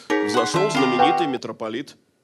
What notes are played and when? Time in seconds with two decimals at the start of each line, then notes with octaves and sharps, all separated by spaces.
0.10 D#4 G#4 A#4 B6
0.34 F#5 C6
0.54 D#3 E5 A5 C6
0.75 C4 F4 G4 D#5 C7
0.99 B4 F#5 G5 C#6